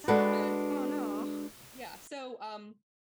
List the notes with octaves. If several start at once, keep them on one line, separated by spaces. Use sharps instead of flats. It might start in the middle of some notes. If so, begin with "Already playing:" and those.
G#3 D4 F#4 A4 B4